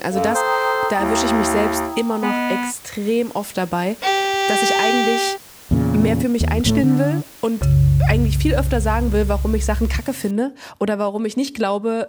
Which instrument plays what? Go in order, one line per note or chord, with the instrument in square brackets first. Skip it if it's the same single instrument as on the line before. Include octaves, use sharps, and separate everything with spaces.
[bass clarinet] F#2 [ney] A4 [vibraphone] F5
[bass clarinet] C5 [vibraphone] G5 A#5 D#6
[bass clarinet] D#2 [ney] E4
[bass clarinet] B3 [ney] D#5
[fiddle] G4
[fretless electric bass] E2 A#2 C#3
D#2
D1 A2 G3 A3
D3
[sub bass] C2 [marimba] F#2 C#3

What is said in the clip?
Also das, da erwische ich mich selbst immer noch extrem oft dabei, dass ich eigentlich mehr für mich einstehen will und eigentlich viel öfter sagen will, warum ich Sachen kacke finde oder warum ich nicht glaube,